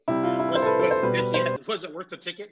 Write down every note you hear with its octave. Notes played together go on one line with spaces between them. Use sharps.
C3 G3 E4
F4
E4
C5
A4
B4
A4
C5
B2 G3 B4
B4
C5